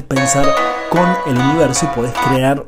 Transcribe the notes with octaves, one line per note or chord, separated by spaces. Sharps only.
C#3 C#5
D#5
E3 B3
C#3 B4
E3 B3
C#3
E3 B3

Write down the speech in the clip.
pensar con el universo y podés crear